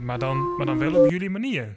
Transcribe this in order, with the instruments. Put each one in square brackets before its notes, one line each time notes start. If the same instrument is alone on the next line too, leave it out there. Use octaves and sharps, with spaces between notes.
[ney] F4
D#4
[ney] D4 [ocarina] C5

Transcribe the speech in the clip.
Maar dan, maar dan wel op jullie manier.